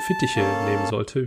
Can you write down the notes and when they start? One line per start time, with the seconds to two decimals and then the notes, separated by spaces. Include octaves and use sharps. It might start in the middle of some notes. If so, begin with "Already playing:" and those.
Already playing: A5
0.36 A#3 C#4 A4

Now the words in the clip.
Fittiche nehmen sollte,